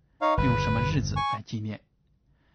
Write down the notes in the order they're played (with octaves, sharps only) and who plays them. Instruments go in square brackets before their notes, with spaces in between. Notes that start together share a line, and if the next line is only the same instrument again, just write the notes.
[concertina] D#4 C#5 F5
[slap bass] G1 E2 C#3 [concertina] B4
[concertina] G#5 C#6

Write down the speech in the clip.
用什么日子来纪念。